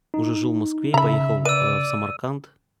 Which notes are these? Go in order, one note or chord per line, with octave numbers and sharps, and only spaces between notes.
D#4
C#3 E5 A#5 B5
B4 D5 E6 D#7